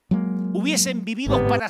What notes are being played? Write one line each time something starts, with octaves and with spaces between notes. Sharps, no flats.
F#3 G#3 A#3
G1 G#2 C3 B3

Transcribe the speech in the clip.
Hubiesen vivido para